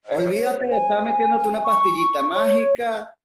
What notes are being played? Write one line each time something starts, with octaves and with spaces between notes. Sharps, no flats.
C#5
C5
G#5
C#6
C#5